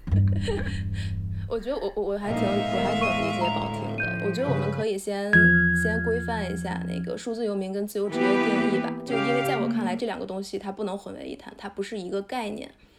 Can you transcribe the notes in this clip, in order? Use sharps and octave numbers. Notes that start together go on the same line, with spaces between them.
E2 G2
A#1 A2 G#3 A#3 D#4 E5 F5
A2 D#3 B3
E2 C#6 D#7
D2 A#5 F7
F3 G6 D#7
G2 C#3 B4
E2 F3 F6 G#6
E3 A#3 B3 G4 B4
C#3 G4 F5
A3 A#3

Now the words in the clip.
我觉得我我我还挺我还挺理解宝婷的。我觉得我们可以先先规范一下那个数字游民跟自由职业定义吧，就因为在我看来这两个东西它不能混为一谈，它不是一个概念。